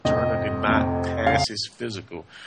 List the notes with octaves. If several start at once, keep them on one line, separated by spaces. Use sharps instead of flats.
F1 F2 C3 D#5
F1 F2 C3
C#3 G#3 F5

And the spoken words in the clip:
Turner did not pass his physical.